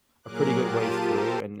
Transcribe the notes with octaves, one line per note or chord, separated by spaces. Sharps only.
A#2 F#3 G#4 A#4 D6 F#6
F4 G4 A5 D#7
G4 A4 A#4 C5